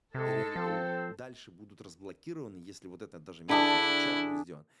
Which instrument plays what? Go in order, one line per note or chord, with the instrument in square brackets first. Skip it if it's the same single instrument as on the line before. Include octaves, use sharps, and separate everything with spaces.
[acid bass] C3 [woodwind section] G#3 [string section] A4
[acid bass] F3 [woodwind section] C4 C5
[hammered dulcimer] D3 D4 G#4 [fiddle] E4